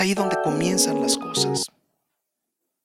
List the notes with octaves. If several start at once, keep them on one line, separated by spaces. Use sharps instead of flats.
F#4 A4 D5 E5 G5
A#3 B3 C#4 G#4
D#6
C#3 G3 F#4 G#4 A#4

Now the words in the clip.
ahí donde comienzan las cosas.